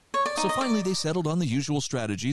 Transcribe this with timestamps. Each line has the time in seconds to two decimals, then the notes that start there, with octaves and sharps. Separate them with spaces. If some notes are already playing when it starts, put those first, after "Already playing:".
0.14 C#5
0.26 D5
0.37 D#4
0.49 D#5
0.61 D5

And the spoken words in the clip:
So finally, they settled on the usual strategy.